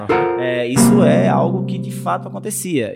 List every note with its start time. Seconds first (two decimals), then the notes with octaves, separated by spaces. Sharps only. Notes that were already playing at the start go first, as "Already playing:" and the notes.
0.09 F4 A4 A#4 C5 F#5
0.76 C3 F#3 G3 A#3 C4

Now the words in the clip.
aham. É, isso é algo que, de fato, fato acontecia.